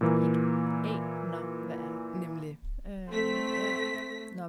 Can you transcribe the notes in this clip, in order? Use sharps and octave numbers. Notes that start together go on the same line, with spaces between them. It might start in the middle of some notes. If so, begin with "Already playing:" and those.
A#2 E3 A#3
A3 C4 B6